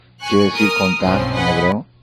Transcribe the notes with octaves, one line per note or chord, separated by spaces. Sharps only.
G#5 C#6 F#6
A#4 A#5 D#6 F6
B1 G2 F3 C4 C#4 C6
B4 D#5 F#5 G#5 B5